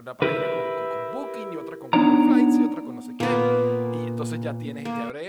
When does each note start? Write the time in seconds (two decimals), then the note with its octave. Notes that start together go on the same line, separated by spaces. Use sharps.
0.22 E4 G4 A#4 B4
1.93 B3 D4 D#4 C#5 D5 A#5
3.20 A#2 A#3 B3
4.85 A#3